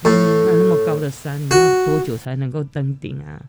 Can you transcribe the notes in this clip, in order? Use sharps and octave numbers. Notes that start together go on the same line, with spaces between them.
A2
F#4